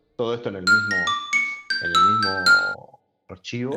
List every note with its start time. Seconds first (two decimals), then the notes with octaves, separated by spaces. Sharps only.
0.67 F6
0.91 A#6
1.07 D6
1.33 C#7
1.70 G6
1.95 E6
2.23 G6
2.46 F6